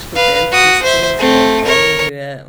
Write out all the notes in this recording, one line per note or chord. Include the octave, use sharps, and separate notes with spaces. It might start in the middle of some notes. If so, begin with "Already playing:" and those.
B4 F5
F#4 D#6
C5 E5
A3 C4
A#4 C#5